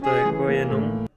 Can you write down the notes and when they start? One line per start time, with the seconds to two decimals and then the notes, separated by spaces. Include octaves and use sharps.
0.02 C#4 G#4
0.25 E3
0.48 A#3
0.70 A2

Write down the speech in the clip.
to jako jenom